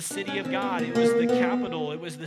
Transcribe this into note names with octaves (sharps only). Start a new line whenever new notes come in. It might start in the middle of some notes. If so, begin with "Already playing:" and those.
D4
C#4
C4
B3
A#3
A#3
B3